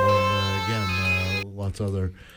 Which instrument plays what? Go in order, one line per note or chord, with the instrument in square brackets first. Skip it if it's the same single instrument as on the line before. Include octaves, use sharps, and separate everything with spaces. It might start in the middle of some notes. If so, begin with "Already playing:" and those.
Already playing: [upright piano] C5
[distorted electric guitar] A4
G#4
G#4
G#4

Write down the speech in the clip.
When uh, again, uh, lots of other